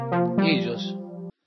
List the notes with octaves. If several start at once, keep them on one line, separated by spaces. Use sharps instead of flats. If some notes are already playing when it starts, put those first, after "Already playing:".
Already playing: C3 A#3
F3
G3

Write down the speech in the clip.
ellos